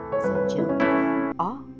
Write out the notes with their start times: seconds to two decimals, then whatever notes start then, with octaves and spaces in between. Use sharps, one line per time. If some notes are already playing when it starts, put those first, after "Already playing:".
Already playing: E3 A3
0.12 C#5
0.24 B4
0.35 B4
0.58 E4
0.69 C#4
0.80 E3 A3 C#4 E4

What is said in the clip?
said Jill. Ah,